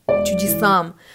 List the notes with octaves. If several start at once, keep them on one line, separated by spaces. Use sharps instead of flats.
E1 D5
E3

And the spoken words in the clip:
чудесам,